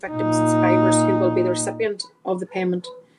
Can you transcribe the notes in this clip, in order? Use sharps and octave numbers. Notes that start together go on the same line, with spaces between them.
A#2 D#4